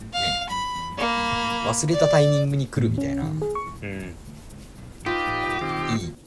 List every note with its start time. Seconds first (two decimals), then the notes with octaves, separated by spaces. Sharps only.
0.13 F5
0.49 B5
0.98 A#3 B5
1.94 D5
2.76 A2
2.98 C#4
3.22 D#3
3.42 G#4
3.55 C#6
5.06 D#4 F4 G4 B4
5.61 D#3 C4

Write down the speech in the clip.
ね忘れたタイミングに来るみたいな。うん。こういい。